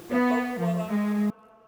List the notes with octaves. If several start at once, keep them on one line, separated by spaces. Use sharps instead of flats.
B3
F3
G#3